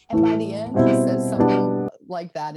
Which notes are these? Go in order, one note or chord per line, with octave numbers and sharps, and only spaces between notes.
A2 E3 A3
B2 G3 C4 E4
B2 G3 B3 D4